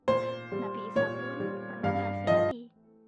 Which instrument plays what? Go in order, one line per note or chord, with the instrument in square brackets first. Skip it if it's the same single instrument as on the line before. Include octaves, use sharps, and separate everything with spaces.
[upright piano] A#2 C5
G3
A#2 C#5
G3
G2 F5
F3 D#5